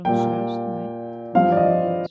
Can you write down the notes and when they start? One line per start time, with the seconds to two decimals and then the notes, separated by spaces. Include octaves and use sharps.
0.05 A#2 G3 A#3 G5
1.35 G2 F3 C4 F5
1.52 D5
1.57 D#5